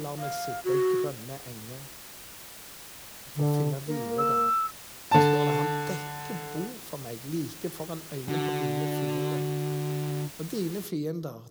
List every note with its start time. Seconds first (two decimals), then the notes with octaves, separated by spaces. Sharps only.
0.19 F5
0.64 F#4
3.35 D3
3.87 A#3 A#4
4.18 E6
5.11 D3 A5
8.28 D3 F#4